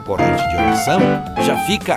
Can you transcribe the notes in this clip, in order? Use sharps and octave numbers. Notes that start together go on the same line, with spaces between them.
C#3 F3 A#3 D#4 F5
F5
A2 E3 A3 G5
F#5
F5
F#5
D3 G3 B3
F3 A3 C4 G#5
G5